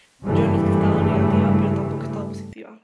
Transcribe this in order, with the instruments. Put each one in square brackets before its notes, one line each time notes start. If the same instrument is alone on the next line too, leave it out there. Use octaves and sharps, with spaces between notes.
[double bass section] F#1 G2 C#3 E3 G3 A3